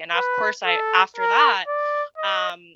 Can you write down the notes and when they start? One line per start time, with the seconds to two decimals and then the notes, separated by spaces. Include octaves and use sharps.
0.14 B4
0.65 A4
1.17 A#4
1.67 D5
2.18 D#5